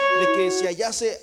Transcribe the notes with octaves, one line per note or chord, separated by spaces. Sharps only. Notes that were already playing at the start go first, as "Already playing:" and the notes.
Already playing: C#5
F#4
E4
F#4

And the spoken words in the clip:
de que si hallase